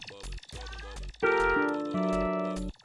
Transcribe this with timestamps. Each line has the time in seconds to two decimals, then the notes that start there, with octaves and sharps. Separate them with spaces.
1.23 F4 G4 A4 A#4
1.56 D4
1.94 F#3 A#4 D5 E5